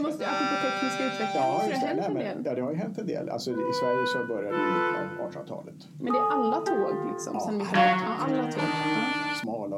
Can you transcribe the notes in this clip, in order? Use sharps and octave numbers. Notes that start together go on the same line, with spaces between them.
G3
G5
B4
F4 A4 B4
A4 G#5 D#6
F4 G4
F#3 F4 F5
D#3
D4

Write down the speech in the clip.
måste, apropå tekniska utveckling, Ja, måste det ha det. hänt Nej, en del? ja, det har ju hänt en del. Alltså, I Sverige så började ju i mitten av 1800-talet. Men det är alla tåg liksom? Ja, sen alla tåg. Ja, alla tåg. Alla tåg. Ja. Smala